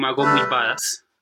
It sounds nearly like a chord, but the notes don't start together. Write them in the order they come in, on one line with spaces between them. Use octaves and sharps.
A3 B4 A4 G3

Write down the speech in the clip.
mago muy badass,